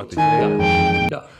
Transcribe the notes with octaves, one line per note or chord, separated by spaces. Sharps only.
D#3 G#5
G#3
F2 G5
F2